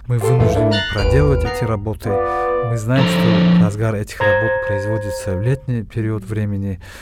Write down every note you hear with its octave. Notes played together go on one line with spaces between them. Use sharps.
F4 G4 A4 C6
C#2 G2 E3 A3 F4
A3 A#3 D4 E4
A#5 F6 F#6 A6 A#6 C7
G1 D#2 B4 F6 D7
B3 A#5 C7
B3 F4 D5
D3 F3 A4 A#5
C5 A#5 G#6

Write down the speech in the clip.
Мы вынуждены проделывать эти работы. Мы знаем, что разгар этих работ производится в летний период времени.